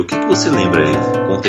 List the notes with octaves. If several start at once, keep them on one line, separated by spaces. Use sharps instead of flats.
A3 D4
A2
F3 C4
D4
A2 C4
B2
A3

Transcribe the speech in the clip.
o que, que você lembra aí? Conta